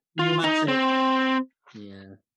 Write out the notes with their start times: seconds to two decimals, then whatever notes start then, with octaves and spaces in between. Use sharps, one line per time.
0.19 F4
0.44 D#4
0.68 C4